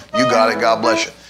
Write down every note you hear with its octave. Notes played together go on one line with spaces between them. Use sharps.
D#5
B3
E3
E4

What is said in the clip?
You got it. God bless you.